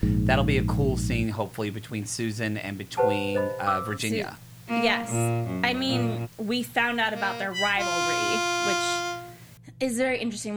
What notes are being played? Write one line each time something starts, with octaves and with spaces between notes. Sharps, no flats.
A#1 G#2
G4 B4 C5 F#5 A5
C5 D#5 B5
F5 D6 E6
A#3
A#2
F#2
A#2
A#3
B5
F4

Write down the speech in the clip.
that'll be a cool scene, hopefully between Susan and between uh, Virginia. Yes. I mean, we found out about their rivalry, which is very interesting.